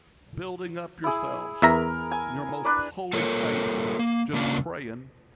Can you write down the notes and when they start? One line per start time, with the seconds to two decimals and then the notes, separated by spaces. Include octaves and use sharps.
1.04 E4 G#4
1.62 E2 A#4 E5 A#5
2.11 G#5
2.65 D4 B4 D5
3.13 G3 A#3 F4 A4 A#4 C#5
3.99 A#3
4.33 C#3 A#3 C#4 D4 F4